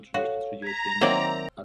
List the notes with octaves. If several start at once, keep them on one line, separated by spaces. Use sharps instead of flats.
F#4 A4 C#5 F5
A#5 G#6 B6
D#3 F#3 A#3 C4 D5 E5